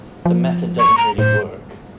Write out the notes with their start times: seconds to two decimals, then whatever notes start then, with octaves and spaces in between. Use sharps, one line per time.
0.25 F3
0.79 C#6
0.98 A#5
1.18 A2 C5